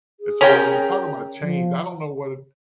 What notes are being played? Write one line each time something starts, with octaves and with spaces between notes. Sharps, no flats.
G#4
C#4 A#4 G5
F3